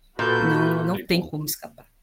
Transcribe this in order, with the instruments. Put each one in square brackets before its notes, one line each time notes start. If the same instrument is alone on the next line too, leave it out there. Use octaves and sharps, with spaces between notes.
[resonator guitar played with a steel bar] A#2 [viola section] F#4 A4 B4 [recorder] G6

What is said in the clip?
Não, não, tem, como escapar.